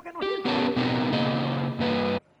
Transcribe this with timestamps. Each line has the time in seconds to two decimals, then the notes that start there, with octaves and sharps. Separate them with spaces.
0.22 G4
0.45 B3 C#4 G4 A#4 C#5 A5
0.76 B2 B3 C4 D#4 A#4
1.12 C#3 A#3 G#4 D#5
1.79 G2 A#3 B4